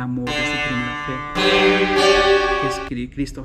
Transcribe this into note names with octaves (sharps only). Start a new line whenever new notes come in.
D3
G2 F#3 G4
C#4 F#4 D5